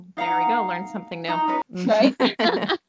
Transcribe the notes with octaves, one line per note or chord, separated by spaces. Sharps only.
D#4 F5 F#5 A#5
D#4 A#5
C#4 B4 D#5